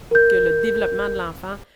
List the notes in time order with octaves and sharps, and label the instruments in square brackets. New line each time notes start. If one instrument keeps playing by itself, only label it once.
[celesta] A#4 G6